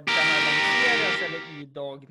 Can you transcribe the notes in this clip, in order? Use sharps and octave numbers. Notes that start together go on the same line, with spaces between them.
G4 A#4